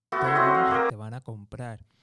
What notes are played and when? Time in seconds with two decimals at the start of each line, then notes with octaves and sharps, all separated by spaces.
0.12 A3 B3 F#4
0.24 E4 F#5 C6
0.35 F#3 C4 D#5
0.55 F5
0.71 A#3 A#4